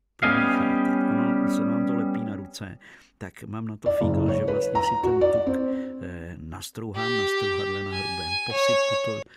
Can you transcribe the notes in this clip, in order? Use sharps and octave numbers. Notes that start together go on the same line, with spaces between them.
G3 B3 C#4 D#5 F5
D5
F#1
C#5
B4
A#5
F#4
D5
C4
G4
G#5
C#5